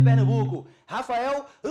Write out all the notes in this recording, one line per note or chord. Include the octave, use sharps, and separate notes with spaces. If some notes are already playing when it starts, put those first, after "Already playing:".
Already playing: C3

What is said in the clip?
Pernambuco, Rafael